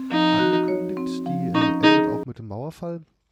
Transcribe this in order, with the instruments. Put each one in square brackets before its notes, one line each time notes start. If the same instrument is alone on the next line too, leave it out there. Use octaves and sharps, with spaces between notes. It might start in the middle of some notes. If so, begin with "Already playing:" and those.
Already playing: [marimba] C4
[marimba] F3 [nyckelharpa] D#4
[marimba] F#4
C#5
C4
F3
[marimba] C#4 [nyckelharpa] D#4
[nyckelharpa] D#4 [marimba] G#4